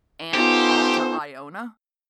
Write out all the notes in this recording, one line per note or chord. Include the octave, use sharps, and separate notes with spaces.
B3 C#4 D#4 F4 G4 A4 C5